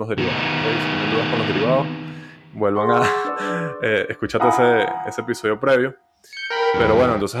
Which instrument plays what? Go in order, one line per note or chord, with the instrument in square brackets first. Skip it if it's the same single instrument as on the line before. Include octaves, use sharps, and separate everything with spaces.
[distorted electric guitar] D#3 B3
[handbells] G#4 F#5 C6 C#6
D6 E6 A6
D4 B4 D5
[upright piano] F5 F#5 G#5 A#5 B5 D#6
[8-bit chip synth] G6 C#7
A#4 G5 B5
E2 G2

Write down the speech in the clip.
los derivados. ¿okay? Si tienen dudas con los derivados, vuelvan a eh, ese, ese episodio previo. Pero bueno, entonces